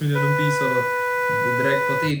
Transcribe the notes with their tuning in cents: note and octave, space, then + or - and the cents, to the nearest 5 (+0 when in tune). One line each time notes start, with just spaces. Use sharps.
B4 +5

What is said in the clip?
milijonom drek po tej